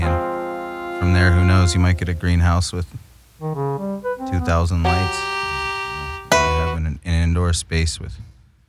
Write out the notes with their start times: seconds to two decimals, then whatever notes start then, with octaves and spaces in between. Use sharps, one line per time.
0.02 F3 G#3 C4 F4
3.41 D#3
3.55 C#3
3.79 G3
4.04 B4
4.18 C4
4.39 B3
4.85 F#3 G4 A#5
6.32 F#4 B4 E5